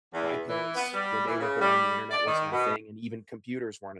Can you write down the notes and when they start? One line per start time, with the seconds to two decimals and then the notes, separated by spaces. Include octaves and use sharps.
0.13 E2
0.48 E3
0.75 B3
0.93 G3
1.26 E3
1.39 C#3
1.60 G3
2.11 D5
2.25 D#3
2.51 B2